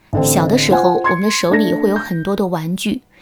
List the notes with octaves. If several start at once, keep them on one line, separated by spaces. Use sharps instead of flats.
A1 D3 C4
F4 C5 F#5 G#5
C6 G#6 C#7
A3 D4 A#6
G6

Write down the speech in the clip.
小的时候，我们的手里会有很多的玩具，